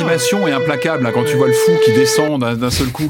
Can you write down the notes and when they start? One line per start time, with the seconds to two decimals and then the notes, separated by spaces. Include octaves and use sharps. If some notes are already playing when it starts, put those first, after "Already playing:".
Already playing: B4
1.06 A4